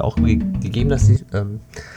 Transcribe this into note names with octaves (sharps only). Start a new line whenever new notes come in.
D#2
G3
B2
F#1
G#2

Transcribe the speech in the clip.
auch ge gegeben, dass sie ähm,